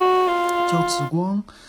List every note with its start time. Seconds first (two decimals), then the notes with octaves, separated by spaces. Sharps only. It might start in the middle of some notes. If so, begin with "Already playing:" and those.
Already playing: F#4
0.28 F4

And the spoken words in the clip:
叫紫光，